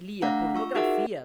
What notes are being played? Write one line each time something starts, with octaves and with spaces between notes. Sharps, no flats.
A3 D4 F5 F#5 A#5
F4 C#6 E6
D#4 F#4 G#4 A#4 E5 F#5